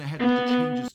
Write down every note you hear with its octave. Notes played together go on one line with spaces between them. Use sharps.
B3